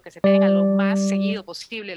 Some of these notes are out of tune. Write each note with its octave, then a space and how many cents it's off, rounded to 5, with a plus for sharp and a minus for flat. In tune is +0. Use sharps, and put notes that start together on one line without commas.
G3 +0 D5 +0